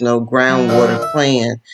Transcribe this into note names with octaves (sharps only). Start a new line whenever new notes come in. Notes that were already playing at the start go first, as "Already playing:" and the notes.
F#3
A#2 D3 F3
E5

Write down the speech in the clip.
no groundwater plan.